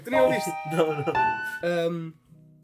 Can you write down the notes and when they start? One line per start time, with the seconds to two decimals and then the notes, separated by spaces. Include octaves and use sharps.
0.13 D#5 G5 A#5
1.15 A5 F#6